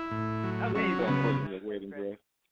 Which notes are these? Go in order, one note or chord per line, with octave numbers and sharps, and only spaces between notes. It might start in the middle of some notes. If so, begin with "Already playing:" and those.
Already playing: E4
A2
F#3
F#3 C#4
C#3 B3